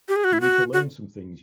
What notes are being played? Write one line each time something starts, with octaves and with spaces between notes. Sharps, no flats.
G4
G#4
F#4
E4
F#4
F#4